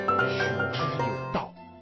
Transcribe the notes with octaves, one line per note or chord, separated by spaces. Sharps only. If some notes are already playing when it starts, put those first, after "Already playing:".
Already playing: G3 C4 A6
E6
C3 F6
G6
C4
F6
C3
D6
C5 A#5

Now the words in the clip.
取之有道。